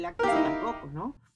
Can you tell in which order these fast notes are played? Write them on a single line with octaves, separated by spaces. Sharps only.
A#4 G4 F5 E4 D#4